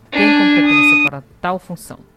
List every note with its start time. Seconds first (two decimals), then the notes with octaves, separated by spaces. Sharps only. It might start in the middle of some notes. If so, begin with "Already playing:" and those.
0.12 D4 G#5
0.65 D#6